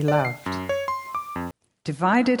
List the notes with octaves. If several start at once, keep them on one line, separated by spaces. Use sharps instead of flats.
D5
C7
F#2
C#5
C6
D6
F2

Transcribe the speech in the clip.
loved. Divided